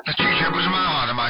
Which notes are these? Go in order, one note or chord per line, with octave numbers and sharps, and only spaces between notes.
F3 F#3 C#4 G#4 A#4 B4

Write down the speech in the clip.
那拒绝不是蛮好的吗？